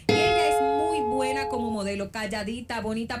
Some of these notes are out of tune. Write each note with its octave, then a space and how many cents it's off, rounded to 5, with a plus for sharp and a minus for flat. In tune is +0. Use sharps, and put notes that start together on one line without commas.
G#4 +40 F5 +10